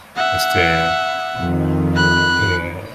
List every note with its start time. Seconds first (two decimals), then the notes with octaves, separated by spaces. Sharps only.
0.16 E5 F#5
1.37 F2 D#3
1.95 B5 F#6